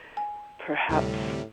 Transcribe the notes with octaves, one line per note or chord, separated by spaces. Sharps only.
G#5
D2 A2 C3 G3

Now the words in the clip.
perhaps